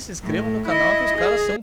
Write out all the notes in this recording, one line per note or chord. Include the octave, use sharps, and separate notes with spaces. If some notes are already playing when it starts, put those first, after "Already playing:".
A2
E4 D#5
G#4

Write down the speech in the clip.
se inscrevam no canal, que os caras são